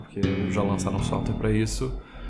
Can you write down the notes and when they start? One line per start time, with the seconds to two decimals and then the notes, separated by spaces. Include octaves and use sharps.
0.23 F#2 A2 C3
0.98 D#1